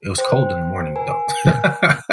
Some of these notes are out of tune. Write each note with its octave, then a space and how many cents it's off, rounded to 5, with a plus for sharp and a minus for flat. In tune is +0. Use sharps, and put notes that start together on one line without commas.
C5 +0 G5 +0
A#4 +35 G#5 +0